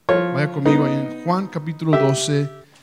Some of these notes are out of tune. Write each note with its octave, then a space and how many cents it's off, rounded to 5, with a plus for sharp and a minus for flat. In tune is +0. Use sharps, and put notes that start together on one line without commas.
F3 +0 F4 +0 C#5 -15
B3 +5 D#4 +5 D#5 +0
G4 -15 E5 +0